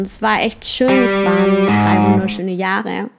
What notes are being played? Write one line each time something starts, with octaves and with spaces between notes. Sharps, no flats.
G3
G#2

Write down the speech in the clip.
Es war echt schön, es waren drei wunderschöne Jahre.